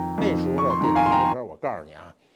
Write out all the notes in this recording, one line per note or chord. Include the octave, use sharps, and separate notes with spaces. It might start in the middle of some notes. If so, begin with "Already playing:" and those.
Already playing: F2 D#3 G5 A#5
F2 D#3
C#6
C6
F2 D#3 A#5
F5 G#5
C6
G5 A#5